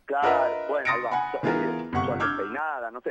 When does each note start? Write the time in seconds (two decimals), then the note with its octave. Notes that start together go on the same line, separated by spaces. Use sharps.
0.22 F4 A#4 B4 D#5 E5
0.85 C6 D#6 A6 A#6 C#7 D7
1.11 F#5 G#5 B5
1.43 E3 B3 F4 G#4 A#4
1.93 G1 C3 F#5 C#6
2.20 D6 E6 F6 G6 G#6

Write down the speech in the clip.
Claro, bueno, ahí va, so- eh, Sol Despeinada, no sé.